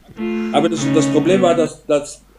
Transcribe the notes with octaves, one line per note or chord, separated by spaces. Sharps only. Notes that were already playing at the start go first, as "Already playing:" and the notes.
A3 F4
C#3 C#4 D#4
B3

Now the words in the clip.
aber das, das Problem war, dass, dass